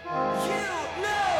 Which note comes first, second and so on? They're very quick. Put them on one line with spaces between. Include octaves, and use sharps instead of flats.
F4 D#3 C4 G#3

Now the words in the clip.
You know